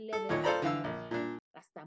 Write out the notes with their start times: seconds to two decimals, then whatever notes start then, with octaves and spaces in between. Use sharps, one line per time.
0.13 A4
0.29 D#2 A#2 C#5 D#5
0.44 F4 A4 C5 D5 A#5 B5
0.62 D3 E3 F5 E6
0.84 A#1
1.11 A#2 D4